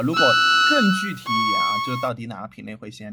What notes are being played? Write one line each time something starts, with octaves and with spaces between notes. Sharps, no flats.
E6 F#6
C#6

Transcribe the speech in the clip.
如果更具体一点啊，就到底哪个品类会先？